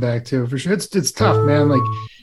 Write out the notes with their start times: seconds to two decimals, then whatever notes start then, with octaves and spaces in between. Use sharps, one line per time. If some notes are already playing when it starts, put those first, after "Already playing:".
1.20 A2 A4
1.73 C#6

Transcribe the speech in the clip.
back too for sure. It's it's tough, man. Like,